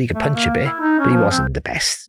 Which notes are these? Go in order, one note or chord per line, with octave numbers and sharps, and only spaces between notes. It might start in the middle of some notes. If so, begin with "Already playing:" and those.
A3
A#3
E4
D#4
C#4
F3
C4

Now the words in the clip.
He could punch a bit, but he wasn't the best.